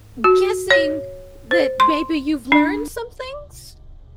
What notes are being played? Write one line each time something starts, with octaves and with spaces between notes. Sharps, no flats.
F#4
C#5
C5
C6
D4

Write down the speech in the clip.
guessing that maybe you've learned some things